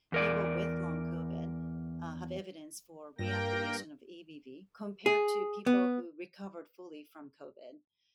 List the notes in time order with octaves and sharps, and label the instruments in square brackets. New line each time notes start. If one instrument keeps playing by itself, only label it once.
[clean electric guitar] E2 A#4 D5
[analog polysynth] G2 A#6 [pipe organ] A#3 A#4 G5
[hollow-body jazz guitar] G#4
B3